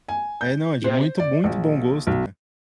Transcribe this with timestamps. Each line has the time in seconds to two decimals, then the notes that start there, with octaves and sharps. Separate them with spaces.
0.08 G#5
0.41 G6
0.84 C5
1.20 D5
1.44 A#1
2.07 B1